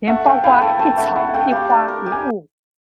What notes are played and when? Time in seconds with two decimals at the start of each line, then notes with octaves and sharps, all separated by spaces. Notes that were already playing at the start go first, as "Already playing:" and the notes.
0.07 A3 E5 F#5
0.25 A3 F5 G5
0.44 E4 F5 G5
0.61 A3 G5 A5
0.79 A3 G5 A5
0.97 A3 E5 F#5
1.16 E4 E5 F#5
1.33 A3 F5 G5
1.52 G4 F5 G5
1.70 D4
1.88 A#4
2.06 G4
2.12 G#5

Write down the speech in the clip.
连包括一草一花一物，